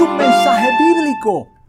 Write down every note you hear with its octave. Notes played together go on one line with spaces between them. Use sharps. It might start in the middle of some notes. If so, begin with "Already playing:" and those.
Already playing: G3 D4 F4
F5
A5